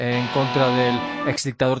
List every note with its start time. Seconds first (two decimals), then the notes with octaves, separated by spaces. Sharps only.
0.12 E2 B2
0.96 E3 D4 D5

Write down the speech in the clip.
en contra del exdictador